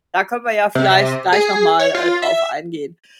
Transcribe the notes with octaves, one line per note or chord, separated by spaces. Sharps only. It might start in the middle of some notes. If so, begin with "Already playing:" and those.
C3
G#4
C#5
F4
E5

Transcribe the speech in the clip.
Da können wir ja vielleicht gleich nochmal äh, drauf eingehen.